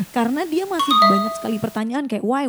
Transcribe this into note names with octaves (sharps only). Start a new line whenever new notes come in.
C#6
D#6
E5